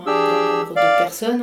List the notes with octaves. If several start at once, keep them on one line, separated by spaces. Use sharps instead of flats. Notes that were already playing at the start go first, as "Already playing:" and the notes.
D4 G4 G#4 E6
D5 F5